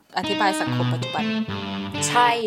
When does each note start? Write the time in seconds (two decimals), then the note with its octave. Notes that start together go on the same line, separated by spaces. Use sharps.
0.24 D#4
0.67 B2
1.03 C5
1.18 A3
1.49 G2
1.94 D4 A4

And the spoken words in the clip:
อธิบายสังคมปัจจุบันใช่